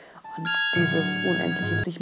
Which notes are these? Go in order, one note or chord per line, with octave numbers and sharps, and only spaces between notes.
A5
F6 G#6 F7
A2 D3 F#3 C#7
B3 G#6
G#2 F4